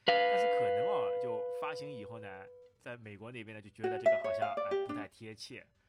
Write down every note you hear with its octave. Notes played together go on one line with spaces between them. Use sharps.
B4 F5
F#4
E5
C#5
F5
D5
G4
D4